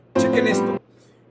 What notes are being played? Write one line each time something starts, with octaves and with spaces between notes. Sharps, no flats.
A2 F3 C4 C5
B3 B4
G3 G4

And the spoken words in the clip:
chequen esto.